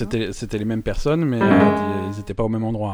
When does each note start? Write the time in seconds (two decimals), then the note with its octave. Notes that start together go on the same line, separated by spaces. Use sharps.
1.41 G3
1.50 F#2
1.60 G#3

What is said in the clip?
hein. C'était les mêmes personnes, mais euh, ils étaient pas au même endroit.